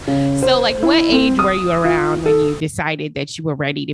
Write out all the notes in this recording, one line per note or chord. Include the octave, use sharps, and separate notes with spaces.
C#3
C5
E4
C4
D#6
F4
A4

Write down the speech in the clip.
so, like, what age were you around when you decided that you were ready to